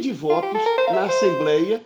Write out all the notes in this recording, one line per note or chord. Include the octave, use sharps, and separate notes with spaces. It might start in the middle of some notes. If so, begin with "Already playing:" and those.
F4
G4
A4
A#4
C5
F5
E5
C5